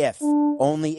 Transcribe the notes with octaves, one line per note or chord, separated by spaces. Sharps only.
D4